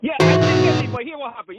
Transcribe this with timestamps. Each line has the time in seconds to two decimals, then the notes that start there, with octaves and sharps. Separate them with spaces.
0.20 B1 G#2 E3 F#4 C5 C6
0.41 B2 D#4